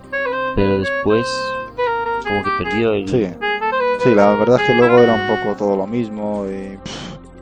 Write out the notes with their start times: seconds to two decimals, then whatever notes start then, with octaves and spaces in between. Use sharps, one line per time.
0.13 C#5
0.25 B4
0.32 C5
0.58 B4
0.83 C#5
1.10 C5
1.78 B4
1.87 A#4
2.05 A#4
2.25 G#4
2.44 G4
2.65 G#4
3.42 G#4
3.61 A4
3.72 C5
3.80 B4
4.00 B4
4.19 A#4
4.58 G#4
4.81 E4
4.89 F4
4.97 F#4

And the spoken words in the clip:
pero después como que perdió el... Sí. Sí, la verdad es que luego era un poco todo lo mismo y...